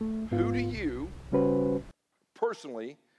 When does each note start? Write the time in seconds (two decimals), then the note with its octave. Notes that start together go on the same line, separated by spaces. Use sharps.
0.01 A3
0.31 G#2 B3 F4
0.74 C2
1.32 C#3 G3 C#4 F#4 B4 C5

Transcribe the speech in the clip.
Who do you, personally,